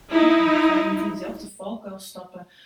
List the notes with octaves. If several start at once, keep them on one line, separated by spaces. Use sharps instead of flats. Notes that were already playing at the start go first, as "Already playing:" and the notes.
D#4 E4